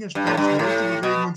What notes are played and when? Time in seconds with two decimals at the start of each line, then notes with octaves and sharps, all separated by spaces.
0.15 G2
0.27 A2
0.37 G2
0.59 A2
1.03 B2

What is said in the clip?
entsprechend schnell zu bewegen und